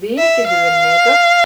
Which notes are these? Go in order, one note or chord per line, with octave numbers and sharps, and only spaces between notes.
E5
F5